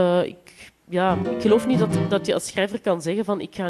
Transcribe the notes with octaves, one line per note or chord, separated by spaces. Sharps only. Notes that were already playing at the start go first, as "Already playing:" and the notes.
G2 C#3 F#3 G3
A#3 F4 B4 D#5
A3 A4 C5 D5
D#3 F3 C#4 D#4
G#2 C3 D#3 E3 F#3 G3
D4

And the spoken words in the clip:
ik, ja, ik geloof niet dat, dat je als schrijver kan zeggen van ik ga